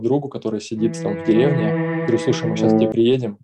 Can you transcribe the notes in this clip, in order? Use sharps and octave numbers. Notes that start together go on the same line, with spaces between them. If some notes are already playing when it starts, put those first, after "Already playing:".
E3
A2